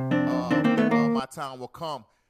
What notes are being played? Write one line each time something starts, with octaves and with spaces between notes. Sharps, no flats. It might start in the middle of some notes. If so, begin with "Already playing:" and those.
Already playing: C3
F2 C4 D4
F2
D#3 C4 D4
A#3 C4
D#3
A3 B3
D#2 A#3